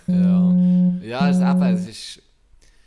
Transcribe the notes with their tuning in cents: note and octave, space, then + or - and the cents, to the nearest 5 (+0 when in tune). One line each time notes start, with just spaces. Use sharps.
F#3 -45
F#3 -30